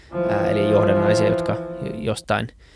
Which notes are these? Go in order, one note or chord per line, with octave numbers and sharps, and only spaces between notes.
E3 F3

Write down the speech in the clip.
ää, eli johdannaisia, jotka jostain